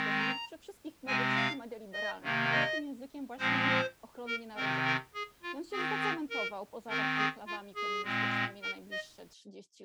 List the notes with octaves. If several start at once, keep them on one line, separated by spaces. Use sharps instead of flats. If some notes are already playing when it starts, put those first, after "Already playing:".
Already playing: D#3 G#3 C4
A#5
C3 G#3 C4 G#5
F5
D#5
C3 D#3 A#3
D#5
A#2 F3 G#3 C4 C5
C5
A#4
C3 D#3 C4 A#4
A#4
G#4
F4
D#3 C4 G#4
G#4
A#4
D#3 C4 A#4
G#4
F4
G#4
A#2 G#3 C4
A#4
D#5